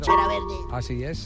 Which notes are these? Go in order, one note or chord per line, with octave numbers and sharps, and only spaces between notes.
F4 G4 G#4 A#5 C#6 D6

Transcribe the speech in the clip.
pechera verde? Así es.